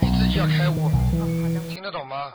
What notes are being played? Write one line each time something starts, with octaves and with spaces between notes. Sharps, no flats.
B1
D#3
D#3
B1
E3